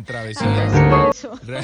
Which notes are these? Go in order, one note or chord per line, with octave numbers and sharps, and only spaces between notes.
A#6
G#1 A#3
D#5
D2 G4 A#4 C#7
G#4 A4 C#5 D#5 C#6 D#6